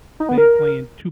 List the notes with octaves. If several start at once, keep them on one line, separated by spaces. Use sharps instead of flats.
D#4
B3
A#4